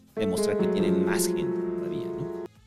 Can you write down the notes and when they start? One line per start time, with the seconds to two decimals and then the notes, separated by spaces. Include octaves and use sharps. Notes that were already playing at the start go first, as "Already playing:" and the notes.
0.17 A3
0.38 G#3
0.59 F#3
0.79 F3